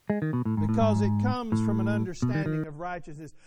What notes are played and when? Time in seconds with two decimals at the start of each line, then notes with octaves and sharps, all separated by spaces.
0.10 G#3
0.22 D#3
0.33 B2
0.45 A2
0.57 G#2
0.69 A2
0.80 G#2
1.52 A2
2.22 B2
2.35 D#3
2.46 D#3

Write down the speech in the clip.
because it comes from an understanding of righteousness.